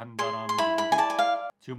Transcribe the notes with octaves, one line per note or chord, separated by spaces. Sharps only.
G#4 C6
C6
E4 B5
B5
G#5
D5 A5
G#5
F5